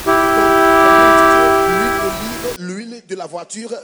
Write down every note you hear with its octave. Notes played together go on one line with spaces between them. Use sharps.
E4 G4